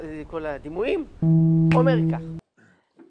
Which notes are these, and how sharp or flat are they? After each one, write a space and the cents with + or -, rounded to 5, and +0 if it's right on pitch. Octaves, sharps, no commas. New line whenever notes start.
E3 -25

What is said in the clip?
כל הדימויים, אומר כך: